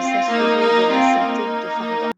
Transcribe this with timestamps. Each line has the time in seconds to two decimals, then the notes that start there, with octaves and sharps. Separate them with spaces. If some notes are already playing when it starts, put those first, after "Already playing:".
Already playing: C4 F4
0.28 A#3 D#4
0.59 A#3 D#4
0.89 C4 F4
1.19 A#3 D#4